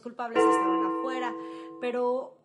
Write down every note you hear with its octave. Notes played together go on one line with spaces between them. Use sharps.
E4 A4 B4 F#5 C6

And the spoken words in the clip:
culpables estaban afuera, pero